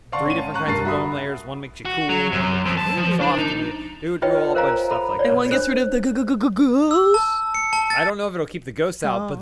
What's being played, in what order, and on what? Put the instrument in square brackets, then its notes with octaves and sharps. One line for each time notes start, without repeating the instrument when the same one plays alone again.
[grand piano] D5 F5 F#5 A5 C6 C#6
C#4 D#7
A5
A5 A#5 C#6 F#6
F1 G2 A#4 A5 A6 C7
F#4 E5 B5 D#6
[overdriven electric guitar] F#4
F#3
F#2
F2
A5
F3
D4
D#4
[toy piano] F4 B4 C#5 D#5 G5
A#4 C5 F5 G#5 A#5
A4 B5
C#5 D5
D4 C5
[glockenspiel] E6
A5
C#7
A5
A6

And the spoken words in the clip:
Three different kinds of foam layers. One makes you cool. One makes you soft. And they do do a whole bunch of stuff like that. And one So- gets rid of the g- g- g- g- ghosts. I don't know if it'll keep the ghosts out, but Oh.